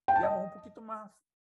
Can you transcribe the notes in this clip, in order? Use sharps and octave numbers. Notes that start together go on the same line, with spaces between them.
G5
A5
D#5